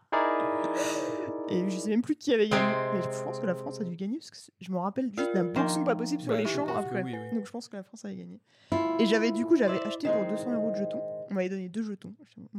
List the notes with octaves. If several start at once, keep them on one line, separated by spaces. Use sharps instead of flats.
D#4 E4 G#4 A#4 D5
C3 G#3 C4
F4 A#4 D5 F5
D#3 F3 A#3 C5
E3 G4 C#6
F#4
B4
D2 E4 F4
C5 D5 E5
D#3 G#3 C4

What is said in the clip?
Et je sais même plus qui avait gagné. Mais je pense que la France a dû gagner parce que je me rappelle juste d'un boxon pas possible sur bah, les champs après. Donc je pense que la France avait gagné. Et j'avais du coup, j'avais acheté pour 200 euros de jetons. On m'avait donné deux jetons.